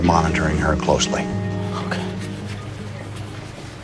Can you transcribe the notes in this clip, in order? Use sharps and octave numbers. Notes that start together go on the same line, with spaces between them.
G2 E3 F#3